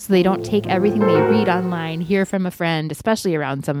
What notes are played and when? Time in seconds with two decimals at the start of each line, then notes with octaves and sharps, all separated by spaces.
0.12 F3
0.29 A2
0.48 A2
0.65 F3
0.84 A2
1.01 A2 A4 C5
1.15 A2 F#4 A#4